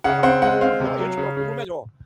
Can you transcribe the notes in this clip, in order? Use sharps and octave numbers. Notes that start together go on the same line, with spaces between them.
C#3 F#5
C4 F#5
G#3 F#5
C4 F5
C3
F#3
C#3
C#3